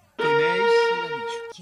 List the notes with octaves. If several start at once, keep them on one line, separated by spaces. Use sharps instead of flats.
A#4